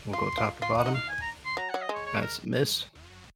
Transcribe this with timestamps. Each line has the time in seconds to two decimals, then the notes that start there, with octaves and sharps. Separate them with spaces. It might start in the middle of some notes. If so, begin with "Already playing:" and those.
0.13 F4 C6
0.38 F4
0.61 F4 C6
0.78 F#5
0.86 D#4
0.94 F5
1.09 G#5
1.21 A#5
1.45 C6
1.57 F#3 A#5
1.70 F#5
1.74 F#3
1.81 D#5
1.89 G#3 C#5
2.06 C#5
2.21 A#4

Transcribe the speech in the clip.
We'll go top to bottom. That's a miss.